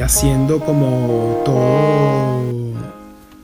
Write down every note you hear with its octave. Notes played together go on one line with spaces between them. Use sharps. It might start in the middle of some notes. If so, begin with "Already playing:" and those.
G#3
D#4
D#3 F4
G#3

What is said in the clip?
haciendo como todo